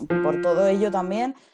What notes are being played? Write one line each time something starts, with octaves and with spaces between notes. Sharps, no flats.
F3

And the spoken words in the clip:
por todo ello también